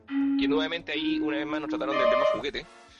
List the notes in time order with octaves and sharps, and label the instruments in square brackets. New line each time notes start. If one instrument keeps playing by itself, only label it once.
[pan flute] C#4
D#4
[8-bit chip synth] D5 D#5 C6